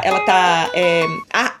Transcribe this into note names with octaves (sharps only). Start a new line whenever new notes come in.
G#4
F#5
B4
B4
B4
C#6